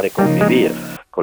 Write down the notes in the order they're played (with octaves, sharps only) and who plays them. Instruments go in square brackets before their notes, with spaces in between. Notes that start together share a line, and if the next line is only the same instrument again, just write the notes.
[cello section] C#3 F3 A#3 D#4 [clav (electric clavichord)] G3
[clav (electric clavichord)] G#3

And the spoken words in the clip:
de convivir con